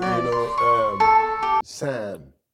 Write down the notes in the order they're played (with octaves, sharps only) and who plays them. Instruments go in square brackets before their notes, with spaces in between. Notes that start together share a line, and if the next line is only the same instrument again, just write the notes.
[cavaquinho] D5
C6
C#6
A4
G4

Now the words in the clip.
much. You know, um, Sam,